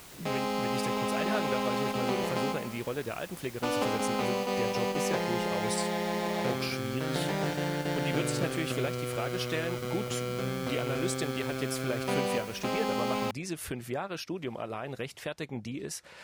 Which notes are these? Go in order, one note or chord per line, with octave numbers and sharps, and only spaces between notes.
G#3 C4
G#3 C4
G3 B3
F3 G#3
G#3 C4
B3 D4
G#3 C4
G#3 C4
G3 B3
G3 B3
G3 B3
G3 B3
F3 G#3
C3
C3
C3 D#3
D3 F3
D#3 G3
D3 F3
D3 F3
D3 F3
B2 D3
C3
B2
B2
B2
C3
B2
C3
G3 B3
G#3 C4